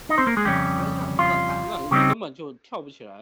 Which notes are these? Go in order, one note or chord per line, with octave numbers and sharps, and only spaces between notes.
D#4 D#5
C4 C5
A#3 A#4
G#3 G#4
F2 C#3 G3 C#4 G4
F4
C#3 G3 C4 D#4 G4